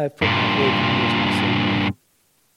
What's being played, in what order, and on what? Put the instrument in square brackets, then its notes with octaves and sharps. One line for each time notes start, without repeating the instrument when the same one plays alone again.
[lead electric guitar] G2 A#2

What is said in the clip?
have put my faith in you as my Savior.